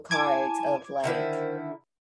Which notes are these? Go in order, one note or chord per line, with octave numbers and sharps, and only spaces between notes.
E4 G#5 A5 D6 G#6
D3 D#3 E4 A#4 C5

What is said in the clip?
cards of like